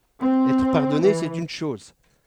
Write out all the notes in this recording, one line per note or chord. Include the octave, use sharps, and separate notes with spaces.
C4
E3